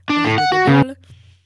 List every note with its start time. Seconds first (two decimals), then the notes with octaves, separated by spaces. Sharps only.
0.10 D4
0.25 A2
0.38 F#5
0.52 F#4
0.67 C#3